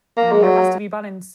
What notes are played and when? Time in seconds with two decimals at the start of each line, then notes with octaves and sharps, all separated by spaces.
0.17 A#3
0.32 G#3
0.43 F#3